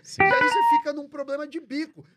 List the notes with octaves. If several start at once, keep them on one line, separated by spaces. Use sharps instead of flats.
G4
B4
B4
A#5